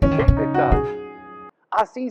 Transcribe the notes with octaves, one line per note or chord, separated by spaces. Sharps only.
E3 C#4
D#3
C3
C#3
D#4
F#4
C#3 G#4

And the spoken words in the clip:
sem pecado. Assim